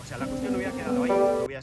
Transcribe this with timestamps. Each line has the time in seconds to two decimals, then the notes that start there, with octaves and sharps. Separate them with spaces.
0.20 C4 D4
0.42 B3 C#4
0.64 A#3 C4
0.81 A#3
0.87 A3 B3
1.09 G3